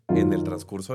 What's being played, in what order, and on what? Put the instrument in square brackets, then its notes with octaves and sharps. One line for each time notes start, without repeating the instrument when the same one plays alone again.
[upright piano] F#2 D#3 F#3 F4